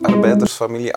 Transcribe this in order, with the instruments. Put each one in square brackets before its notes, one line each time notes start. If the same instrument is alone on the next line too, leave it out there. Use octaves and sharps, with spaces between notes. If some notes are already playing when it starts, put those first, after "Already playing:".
Already playing: [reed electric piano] C4 E4
[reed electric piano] G3 [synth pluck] G#3